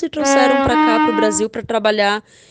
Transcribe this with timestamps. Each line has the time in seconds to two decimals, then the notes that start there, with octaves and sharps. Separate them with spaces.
0.21 C#4
0.72 D#4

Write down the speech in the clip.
e trouxeram para cá, para o Brasil, para trabalhar